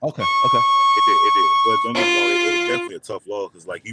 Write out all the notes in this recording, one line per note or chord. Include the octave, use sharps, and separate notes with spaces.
C#6
F4